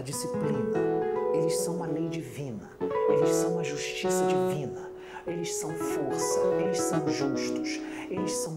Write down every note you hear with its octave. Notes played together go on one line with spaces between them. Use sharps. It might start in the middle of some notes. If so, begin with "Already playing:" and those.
B3
G#3
A3
A3
E3 F#4
G#4
B4
F#3
E3
C#3
E3
F#2 A4
B4 C#5
G#2 C#5
E3 F#4
F#3 F#4
E4
G#4
D#3
E3 G#4
C#3 E4
F#4
D#3
E3 G#4
B4
C#5
F#3 C#5
E3 F#4
F#4
E4
E3 D#4
D#3 D#4
C#3 C#4
B2
G#2 B3